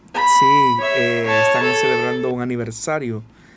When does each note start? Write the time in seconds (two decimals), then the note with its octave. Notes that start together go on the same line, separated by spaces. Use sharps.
0.14 B5
0.79 C#5 E5
1.24 C#5 A5
1.62 A4